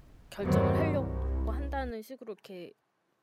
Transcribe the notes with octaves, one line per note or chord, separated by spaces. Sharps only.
E2 G2 D#3 F#3 G3 C4
C2